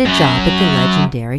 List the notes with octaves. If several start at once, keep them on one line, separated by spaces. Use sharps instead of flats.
F#2 F#3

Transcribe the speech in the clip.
a job at the legendary